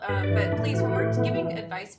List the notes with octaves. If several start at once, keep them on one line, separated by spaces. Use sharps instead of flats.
G2 B4
D5
E3
B4
A2 D4
E3 F#4
F#4
A2 G4
E3 B3